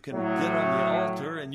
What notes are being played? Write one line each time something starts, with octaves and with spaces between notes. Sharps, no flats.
A2 F#3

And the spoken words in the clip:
can get on the altar and